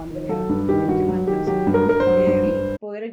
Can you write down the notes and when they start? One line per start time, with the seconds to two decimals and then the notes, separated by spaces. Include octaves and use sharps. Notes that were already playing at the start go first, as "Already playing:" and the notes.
0.10 D#3
0.29 F#3 A4
0.49 G2
0.69 D#3 G4
0.88 G2 F#4
1.09 F#3
1.27 D#3 G4
1.47 F#3 G4
1.67 G2
1.74 A#4
1.87 G2 A#4
2.00 C5
2.07 F#3
2.27 G2
2.46 G2